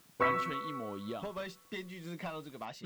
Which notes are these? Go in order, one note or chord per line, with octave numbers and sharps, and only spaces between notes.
B4 C#6 E6 B6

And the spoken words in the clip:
完全一模一样，会不会编剧就是看到这个把它写？